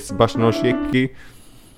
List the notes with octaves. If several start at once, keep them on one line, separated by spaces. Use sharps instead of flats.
C#4
D4
E4
E4
D4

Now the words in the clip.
Sebastian Ogier que